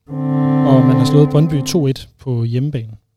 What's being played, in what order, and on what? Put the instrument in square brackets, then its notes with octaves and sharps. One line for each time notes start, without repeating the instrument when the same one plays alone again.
[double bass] D3 C4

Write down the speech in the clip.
og man har slået Brøndby 2-1 på hjemmebane.